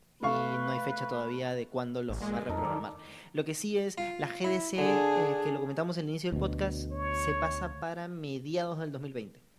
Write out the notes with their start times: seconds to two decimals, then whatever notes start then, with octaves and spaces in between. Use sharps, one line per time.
0.23 A3 B4 F5 C#6
2.09 A1
2.22 G#3
2.49 F2 D#4 A4 A#4
2.63 D#3 A4 D5
3.98 F4
4.44 E4
4.78 D3 D4 G#4
6.32 D2 B2
6.91 C#5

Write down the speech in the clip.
y no hay fecha todavía de cuándo los van a reprogramar. Lo que sí es la GDC, eh, que lo comentamos al inicio del podcast, se pasa para mediados del 2020.